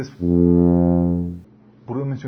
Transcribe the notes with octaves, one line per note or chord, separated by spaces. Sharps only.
F2